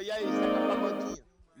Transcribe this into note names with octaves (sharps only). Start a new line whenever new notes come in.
G#3 A#3 C4 D#4 D5 D#5